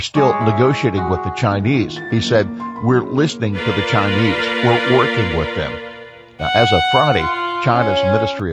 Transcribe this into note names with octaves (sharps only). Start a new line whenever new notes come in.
G#3 C#5 D5
E4
G#3 F#4
G#2
D#3
F4
A6
A#3
F#1
A#3
C6
B5
F#3
C#3
A#3
A#3 F4 A#4 B4 D5
F#5
F4
C#4